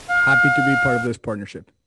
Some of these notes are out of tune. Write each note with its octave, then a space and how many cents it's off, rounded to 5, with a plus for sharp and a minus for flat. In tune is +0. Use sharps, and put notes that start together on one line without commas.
F5 +30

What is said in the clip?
Happy to be part of this partnership.